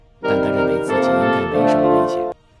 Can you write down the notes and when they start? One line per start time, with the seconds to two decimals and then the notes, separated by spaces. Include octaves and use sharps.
0.22 C3 D#3 G3 A#4
0.55 A#4
0.87 C3 F3 A#3 A4
1.19 A4
1.50 D3 F3 A3
1.83 F4